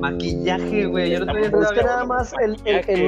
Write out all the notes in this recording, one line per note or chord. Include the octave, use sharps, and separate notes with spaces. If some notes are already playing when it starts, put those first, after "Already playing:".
Already playing: F2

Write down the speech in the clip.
Maquillaje, güey. Yo Está día Pero es que nada más el- el- Maquillaje, en.